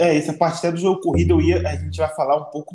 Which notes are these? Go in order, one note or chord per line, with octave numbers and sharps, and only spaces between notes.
F2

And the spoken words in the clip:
É, essa parte até do jogo corrido eu ia, a gente vai falar um pouco